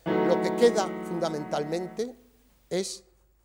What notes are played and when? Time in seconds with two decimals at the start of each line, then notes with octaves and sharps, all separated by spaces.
0.06 E3 F#3 A3 D#4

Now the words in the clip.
lo que queda fundamentalmente es